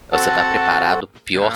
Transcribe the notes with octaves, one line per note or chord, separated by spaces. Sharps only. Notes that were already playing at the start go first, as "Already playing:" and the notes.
C4 F#4 A4 F#5 A5